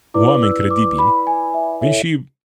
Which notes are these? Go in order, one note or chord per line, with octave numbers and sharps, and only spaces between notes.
E4 B4 D5 D6
E6
D6
B5
G#5
E5
E4 A4 C#5 E5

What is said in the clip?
oameni credibili, vin și